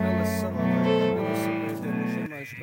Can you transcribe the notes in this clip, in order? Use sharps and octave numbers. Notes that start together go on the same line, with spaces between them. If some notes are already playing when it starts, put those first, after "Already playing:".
Already playing: F#2 F#3 A3
B2 F#3 A3
A4 C5
A2 E3 G3
B2 F#3 A3